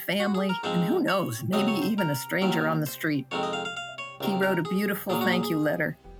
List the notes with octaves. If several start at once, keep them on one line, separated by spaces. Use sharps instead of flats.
F#4
G#4
A#4
G#2 F3 G#3 C4 C5
C#5
F#2 C#3 F#3 C4 D#5
C#5
C5
A#4
D#2 D#3 F#3 C#4
C5
F2 D#3 G#3 C4 C#5
D#5
F5
F5
F5
C#5
C#2 C3 D#3
A#4
G#4
A#2 F#3 A#3 G#4
F#4
G#4
G#4